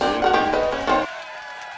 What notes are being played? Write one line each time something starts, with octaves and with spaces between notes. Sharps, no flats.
C4 D4 A#4
F#4 A#4 F#5
D#3 G4
B4 D#5
C#4
D#3 C4 C#5